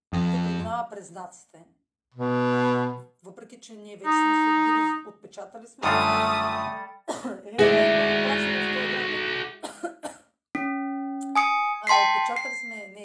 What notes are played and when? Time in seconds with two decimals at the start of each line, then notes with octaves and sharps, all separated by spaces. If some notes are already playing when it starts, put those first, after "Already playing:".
0.13 F2
2.14 B2
4.06 D#4
5.83 F#2 D3 G3 A3 F4 A4 D#6
7.59 G#3 E4 F#4 G#4 D5
10.55 C#4
11.35 G#5 D#6 C#7
11.87 G5 A5 C6 B6 C7
12.36 C7